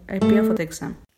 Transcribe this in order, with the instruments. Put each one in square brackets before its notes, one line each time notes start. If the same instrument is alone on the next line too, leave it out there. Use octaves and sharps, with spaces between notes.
[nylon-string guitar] A3